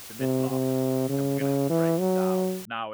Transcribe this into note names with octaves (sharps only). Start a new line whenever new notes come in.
C3
C3
C#3
C#3
E3
F#3